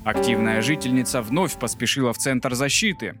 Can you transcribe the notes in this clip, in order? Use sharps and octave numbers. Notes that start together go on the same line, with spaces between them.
G3 C#4 G4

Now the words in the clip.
Активная жительница вновь поспешила в Центр защиты.